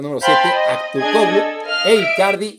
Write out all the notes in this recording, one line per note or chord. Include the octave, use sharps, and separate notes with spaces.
C5 F5 G5 A5 B5 C6
D#5
D4 G#4 D#5 G#6
A4
D#5 F5 F6
E5 D7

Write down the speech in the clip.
número 7, Koglu, e Icardi